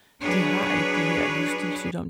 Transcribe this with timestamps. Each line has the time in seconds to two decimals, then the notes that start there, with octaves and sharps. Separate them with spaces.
0.21 F#3 D4 G#4 B4 C#5